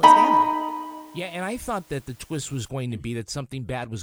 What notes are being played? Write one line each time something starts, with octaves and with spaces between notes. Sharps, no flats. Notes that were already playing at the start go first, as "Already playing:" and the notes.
D#4 D#5 A#5 B5